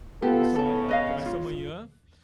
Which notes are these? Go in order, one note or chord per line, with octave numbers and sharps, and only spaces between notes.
B3 F4 G4 A4
C#3 A4 A5
B4 D#5 F5
F4